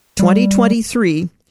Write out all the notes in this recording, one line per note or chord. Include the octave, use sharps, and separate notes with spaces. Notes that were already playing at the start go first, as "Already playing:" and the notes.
G3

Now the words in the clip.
2023